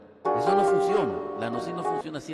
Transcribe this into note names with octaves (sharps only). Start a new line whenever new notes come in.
A#3 D4 F4 F#4 G#4
F4 G4
F4 G4
F#4
F3 A#3 D#4 F#4
F#4 G#4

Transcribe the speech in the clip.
Eso no funciona. La noción no funciona así.